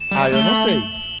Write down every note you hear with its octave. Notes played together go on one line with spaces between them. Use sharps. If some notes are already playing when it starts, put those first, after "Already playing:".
Already playing: E7
G3
A3 G7
F#7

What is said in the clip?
Ah, eu não sei.